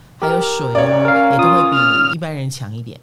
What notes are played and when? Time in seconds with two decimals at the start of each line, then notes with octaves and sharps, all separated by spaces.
0.22 G4 A#4
0.75 C#4 C#5 D5
1.05 A#4 F5
1.39 F4 D#6
1.75 F6